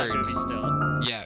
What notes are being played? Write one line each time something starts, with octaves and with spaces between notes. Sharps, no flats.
F#1 D6 E6
F2
C#6 D#6
F2
D3 D6 E6
D#6 F6